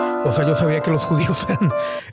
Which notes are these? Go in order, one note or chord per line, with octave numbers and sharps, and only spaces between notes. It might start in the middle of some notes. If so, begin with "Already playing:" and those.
Already playing: B3 D4 F4 E5
E5
C5
D5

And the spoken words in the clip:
O sea, yo sabía que los judíos eran,